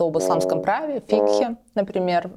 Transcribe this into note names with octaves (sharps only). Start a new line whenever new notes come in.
F#2
G#2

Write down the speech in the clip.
об исламском праве, фикхе, например.